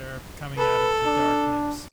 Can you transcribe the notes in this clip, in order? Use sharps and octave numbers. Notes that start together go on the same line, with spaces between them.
A4 B4
D4